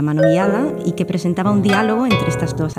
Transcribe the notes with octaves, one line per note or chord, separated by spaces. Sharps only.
C#5 E5
F3 G#3 B4
A2 C3
B3 C#4 G6
D#1 A1 B2 B4 C#5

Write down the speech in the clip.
mano guiada y que presentaba un diálogo entre estas dos